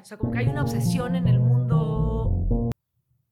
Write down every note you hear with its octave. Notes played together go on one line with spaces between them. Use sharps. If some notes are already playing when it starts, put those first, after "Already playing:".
A#2
C#3
A#2
F3
F3
B2
D#3
A#1
F1
A#2